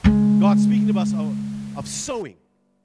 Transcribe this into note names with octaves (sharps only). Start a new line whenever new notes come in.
C#3 G#3